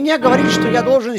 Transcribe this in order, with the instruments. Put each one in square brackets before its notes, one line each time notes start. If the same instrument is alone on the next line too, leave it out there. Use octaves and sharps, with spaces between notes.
[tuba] F1 [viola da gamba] D#3 F#3 A#3 [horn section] D#4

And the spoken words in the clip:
не говорит, что я должен